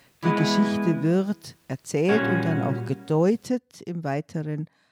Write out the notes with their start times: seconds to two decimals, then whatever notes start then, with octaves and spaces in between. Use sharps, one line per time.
0.23 E3 G#3 B3 E4
2.09 A#2 G3 A#3 C#4 F#4